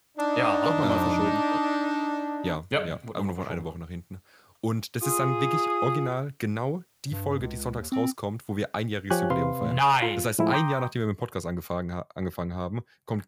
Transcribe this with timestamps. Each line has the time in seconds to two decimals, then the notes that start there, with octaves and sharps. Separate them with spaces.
0.18 D4 D#4
5.01 F4 G#4 D#6
7.12 G2
7.40 C#2
7.79 D#2
7.92 C4
9.10 F3 G4 C#5 G#5 F#6
9.30 C3 B4 F5 C6
10.02 F4
10.39 A2 F3 G#3 E4
10.52 G5 A#5 C6 D6 D#6 G6